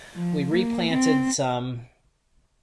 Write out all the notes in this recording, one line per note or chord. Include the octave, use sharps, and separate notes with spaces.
F3
A#3
C4